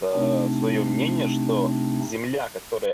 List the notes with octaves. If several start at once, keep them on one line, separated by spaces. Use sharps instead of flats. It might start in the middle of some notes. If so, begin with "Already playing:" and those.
C3 A3 C4 D4 D#4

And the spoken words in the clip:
э, свое мнение, что земля, которая